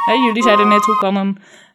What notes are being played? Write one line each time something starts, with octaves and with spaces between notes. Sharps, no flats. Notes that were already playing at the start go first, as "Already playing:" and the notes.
Already playing: A#5 C#6
D#4 F#4 C5 C6 D#6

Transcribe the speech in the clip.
He, jullie zeiden net, hoe kan een